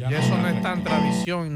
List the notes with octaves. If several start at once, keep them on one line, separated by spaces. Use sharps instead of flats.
A1 G2 D3 F#3
A1 G2 F#3 A3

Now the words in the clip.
ya y no eso es no es tan tradición,